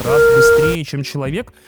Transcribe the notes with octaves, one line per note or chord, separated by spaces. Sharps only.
A#4